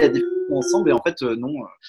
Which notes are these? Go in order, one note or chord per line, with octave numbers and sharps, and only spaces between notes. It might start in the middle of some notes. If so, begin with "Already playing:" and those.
Already playing: F4
F#4
F4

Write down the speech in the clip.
la définition ensemble et en fait, euh, non, euh,